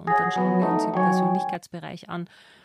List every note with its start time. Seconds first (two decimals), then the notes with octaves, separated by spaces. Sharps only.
0.07 G#4 C#5 F#5 A#6
0.36 F#3 B3
0.62 A3 D#4
0.94 F#3 C#5 G5 G#5